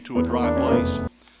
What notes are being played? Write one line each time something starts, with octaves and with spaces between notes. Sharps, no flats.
E2 B3
A#3
E2 D4
C#4
A#3
F1 B3